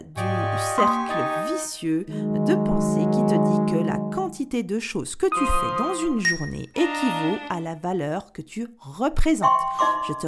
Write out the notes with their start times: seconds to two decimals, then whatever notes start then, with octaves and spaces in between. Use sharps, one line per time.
0.16 G#2 F4 G4 D5 D#5 G#5 C#6
0.78 A#3 C6 D#6 B6
1.09 D#4 D#5 A6
2.09 D#3 F#3 G#3
5.32 F3 C6 D#6
6.25 A#6
6.77 D4 D#5 F5 A#5
9.43 E5 G5 C6 C#6
9.79 D#4 D#5 E5 C6 D6